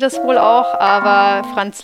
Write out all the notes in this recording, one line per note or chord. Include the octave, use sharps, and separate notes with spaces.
E4 C#5 E5 F5
C5 F5 G5 D#6
B5 C#6 F6 A6 A#6 C#7
A3 B3 G5 C6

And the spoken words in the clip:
das wohl auch, aber Franz